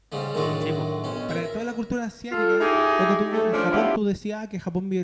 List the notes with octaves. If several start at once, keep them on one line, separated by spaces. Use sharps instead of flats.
G#2 C#3 G3
F#2 A2 D#3 F#3 G#3 D4
B1 C#4
A#4 E5
F4 A4
D#4 E4 G4 G#4
A3
F3 C#4 D4
B3 E4 F4 G4